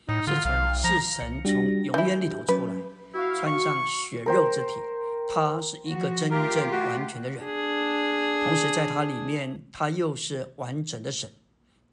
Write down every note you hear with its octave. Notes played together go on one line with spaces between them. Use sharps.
A2 D#4
D3 F4
B1 F5
F3 A#5
C2 C#7
G3 D4 F#4 G4 A#6
E3 E4 G6
F#3 C#4 B4
E4 F#4 F5
C#6
A#4 C5 G5
F3 F#4
A3 F4 G4 A#4
F#4
D4 G#4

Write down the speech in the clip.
是从是神从永远里头出来，穿上血肉之体。他是一个真正完全的人，同时在他里面，他又是完整的神。